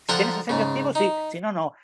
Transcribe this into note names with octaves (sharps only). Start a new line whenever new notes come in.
D3 F3 A#4 F#5 G5 A#5
G#2 C#3
D#4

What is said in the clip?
Si tienes sesenio activo, sí. Si no, no.